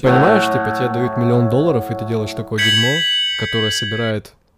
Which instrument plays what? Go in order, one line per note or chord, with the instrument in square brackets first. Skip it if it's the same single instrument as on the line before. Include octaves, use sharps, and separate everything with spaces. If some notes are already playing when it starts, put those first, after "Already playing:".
[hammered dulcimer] A2 F#3 C#5 F#5
[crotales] G6 G#6 B6 C#7 F#7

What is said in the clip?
ты понимаешь, типа тебе дают миллион долларов, и ты делаешь такое дерьмо, которое собирает